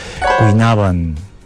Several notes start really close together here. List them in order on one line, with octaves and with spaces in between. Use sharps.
F#5 C#5 B5 C5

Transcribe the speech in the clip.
cuinaven